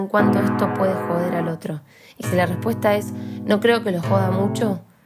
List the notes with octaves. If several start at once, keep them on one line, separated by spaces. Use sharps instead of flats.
G#2 B2 G#3
G#2 B2
A2 C3